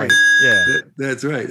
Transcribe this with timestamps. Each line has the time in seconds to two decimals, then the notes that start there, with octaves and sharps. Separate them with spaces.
0.10 G#6
0.52 G#6